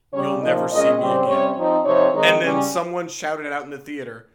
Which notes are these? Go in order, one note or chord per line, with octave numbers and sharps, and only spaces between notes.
C#3 G3 C#4 C#5
A#2 F3 A#3 D#4 D#5
A#2 G#3 C#4 D#5
C#3 G3 C4
C3 G3 C#4 C#5
F3 C4 D#4
C3 F3 C4 D#4 C#5
D#3 G#3 C4 D#4
C#3 G3 C#4